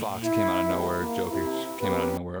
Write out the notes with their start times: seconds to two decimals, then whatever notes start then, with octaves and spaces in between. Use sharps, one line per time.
0.22 E4
0.68 D#3 G3 G#3 B3 A#4 B4
0.99 A#3
1.29 C3 E4
1.79 A#3 B3 C#4 G4 B4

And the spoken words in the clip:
Fox came out of nowhere. Jokic came out of nowhere.